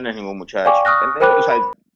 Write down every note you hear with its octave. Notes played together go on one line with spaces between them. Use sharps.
D5 F5 G5 G#5 C#6 D6
C#6 D#6 F6 F#6 A#6
A#4 C5 G5 B5 D6 F#6
B5